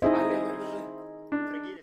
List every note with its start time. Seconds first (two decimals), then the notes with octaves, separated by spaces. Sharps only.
0.02 C4 D#4 E4 G#4 D#5
1.32 D4